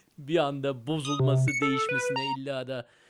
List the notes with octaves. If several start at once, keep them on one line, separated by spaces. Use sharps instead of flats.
D#6
C3
C#7
A4
B4
A#5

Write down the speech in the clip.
bir anda bozulması, değişmesine illa da